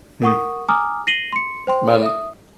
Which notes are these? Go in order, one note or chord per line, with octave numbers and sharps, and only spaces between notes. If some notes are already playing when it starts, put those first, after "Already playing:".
A#4 F#5 C#6 D#6
G#5 A#5 D6 D#6 F6
A#6 C7 D#7 F#7 G7
C6 C#7
C5 G5 C6
E5 D#6